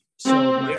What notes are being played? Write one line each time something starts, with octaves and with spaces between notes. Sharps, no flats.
C4